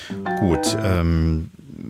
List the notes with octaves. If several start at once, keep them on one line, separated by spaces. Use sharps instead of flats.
G2
F#3 F5 G5 A6
D#4 B4 G5
A2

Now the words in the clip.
Gut. Ähm,